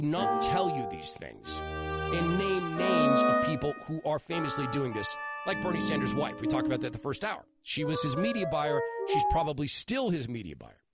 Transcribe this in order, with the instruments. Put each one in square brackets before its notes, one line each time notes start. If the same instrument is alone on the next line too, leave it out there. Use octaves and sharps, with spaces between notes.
[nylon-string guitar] A#3 G4
[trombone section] D#2 [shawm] G4
[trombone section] A3 B3 C#4 [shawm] F#4 [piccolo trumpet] D#5
[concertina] C#4 A4 D5
D5 A5
[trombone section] B1 G#2
[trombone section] C#4 [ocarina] D#4
[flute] B4
D6
C#5
E5
A#4
G4
G#5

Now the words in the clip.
not tell you these things and name names of people who are famously doing this, like Bernie Sanders' wife. We talked about that the first hour. She was his media buyer. She's probably still his media buyer.